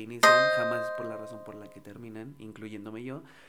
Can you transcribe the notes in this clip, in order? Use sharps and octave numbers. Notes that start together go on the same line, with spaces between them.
C5 D#5